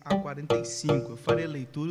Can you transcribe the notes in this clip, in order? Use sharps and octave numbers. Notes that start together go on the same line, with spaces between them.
G3
A#2
A#2
A#2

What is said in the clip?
a 45. Eu farei a leitura,